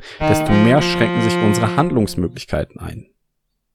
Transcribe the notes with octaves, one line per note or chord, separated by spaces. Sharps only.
D#3
F3
F3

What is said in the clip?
desto mehr schränken sich unsere Handlungsmöglichkeiten ein.